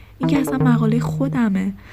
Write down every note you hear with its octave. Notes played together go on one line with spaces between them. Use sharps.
E3
D#3
D3
D#3